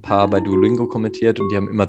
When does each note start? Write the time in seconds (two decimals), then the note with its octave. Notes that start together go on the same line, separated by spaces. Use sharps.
0.08 D4
0.22 D#4
0.37 E4
0.53 F#4
1.40 G4